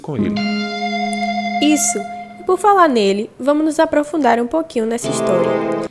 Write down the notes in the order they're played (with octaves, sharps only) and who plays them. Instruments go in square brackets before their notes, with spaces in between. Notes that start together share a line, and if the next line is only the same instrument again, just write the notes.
[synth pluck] G#3
[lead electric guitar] F5
[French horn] C3 [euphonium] E3 [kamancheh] G#3 C5 [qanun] A3 D6